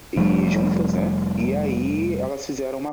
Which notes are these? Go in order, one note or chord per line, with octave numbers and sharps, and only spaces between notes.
F1 F3 G3 A3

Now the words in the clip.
e juntas, né? E aí elas fizeram uma